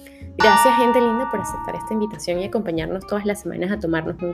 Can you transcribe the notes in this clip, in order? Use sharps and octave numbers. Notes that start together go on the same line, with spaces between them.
A5 A#5 D6 F#6